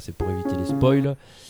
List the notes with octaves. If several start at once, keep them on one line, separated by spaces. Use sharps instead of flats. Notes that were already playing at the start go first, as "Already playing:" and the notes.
G#4
C#4
C#3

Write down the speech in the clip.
c'est pour éviter les spoils.